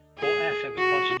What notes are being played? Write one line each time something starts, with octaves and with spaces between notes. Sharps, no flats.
G#4
F#4